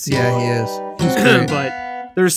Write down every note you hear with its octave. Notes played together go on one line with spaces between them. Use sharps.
G3 D#4 B4
F#3 C4 F#5
B3 F5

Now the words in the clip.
seems yeah, like. he is. He's great. but there's